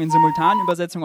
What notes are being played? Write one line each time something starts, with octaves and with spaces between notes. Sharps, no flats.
A#5
B5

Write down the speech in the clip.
in Simultanübersetzung